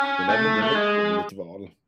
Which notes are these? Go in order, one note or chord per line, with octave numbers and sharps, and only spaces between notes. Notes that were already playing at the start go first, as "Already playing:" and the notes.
Already playing: C#4
A3
A3
G#3